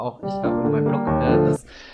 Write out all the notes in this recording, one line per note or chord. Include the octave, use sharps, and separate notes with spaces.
G3
A#3 D4 F4
D3
G3 A#3
D#2
D3 F3 A3